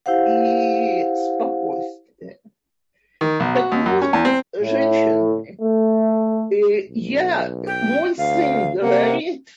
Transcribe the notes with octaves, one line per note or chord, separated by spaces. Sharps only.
E4 G4 C5 F5 F#5
D#3
B1
F#4
D#2
F#2
C#4
E2
C4
A2
A3
B1
G5
D2 F5
C3 A#3 F#5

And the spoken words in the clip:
и спокойствие. Так вот, женщины, э, я, мой сын говорит,